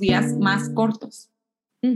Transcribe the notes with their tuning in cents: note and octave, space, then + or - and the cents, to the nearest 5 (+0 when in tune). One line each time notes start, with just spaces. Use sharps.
D3 +0 A#3 +25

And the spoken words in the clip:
días más cortos.